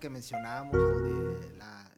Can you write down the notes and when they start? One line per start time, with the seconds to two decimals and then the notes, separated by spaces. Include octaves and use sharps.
0.33 F5
0.72 A1 F2 B2 F#4 A#4